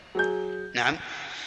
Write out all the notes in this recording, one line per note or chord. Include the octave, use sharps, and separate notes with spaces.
F#3 G#4 G6